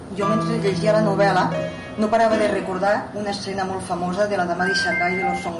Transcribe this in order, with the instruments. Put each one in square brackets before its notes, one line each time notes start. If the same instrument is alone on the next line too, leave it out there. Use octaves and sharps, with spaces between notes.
[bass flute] E3 [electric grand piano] E4 D6
[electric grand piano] C#5 D#5
[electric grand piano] B3 D#4 E5 [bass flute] E4
[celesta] G6
C7
G5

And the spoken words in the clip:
Jo mentre llegia la novel·la no parava de recordar una escena molt famosa de la dama de Xangai de l'Orson